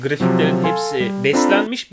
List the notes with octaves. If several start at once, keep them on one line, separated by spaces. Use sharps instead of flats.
C3 F3 F#3 C4
A4 F5 G#5 C6
G3
C4 D4 F4 A4 A#5 B5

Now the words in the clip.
grafiklerin hepsi beslenmiş